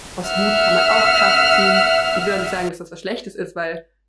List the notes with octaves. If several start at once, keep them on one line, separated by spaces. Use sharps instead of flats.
E5 F#5 F6